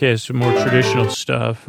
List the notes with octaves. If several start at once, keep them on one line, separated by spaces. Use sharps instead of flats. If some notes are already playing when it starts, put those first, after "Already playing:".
B3 F4 G4
G#2 D5 E5
F#3 D#4 E5
A2 G4 A4
C4 A4